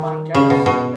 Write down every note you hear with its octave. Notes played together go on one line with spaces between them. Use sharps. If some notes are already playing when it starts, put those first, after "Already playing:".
Already playing: D#3
C#3
B2
B2